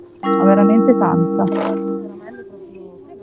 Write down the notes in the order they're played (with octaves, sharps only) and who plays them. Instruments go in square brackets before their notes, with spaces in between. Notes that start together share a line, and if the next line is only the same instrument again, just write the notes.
[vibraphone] G3 C#4 E4 A#4 E6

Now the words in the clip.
Ma veramente tanta.